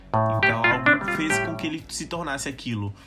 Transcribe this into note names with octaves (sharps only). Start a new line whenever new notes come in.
A2
A2 G4
F4
C4
D4
G3
F4
A2 G4